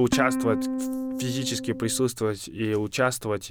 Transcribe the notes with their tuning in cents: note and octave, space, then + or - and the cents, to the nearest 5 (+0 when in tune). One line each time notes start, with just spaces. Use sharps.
C4 -10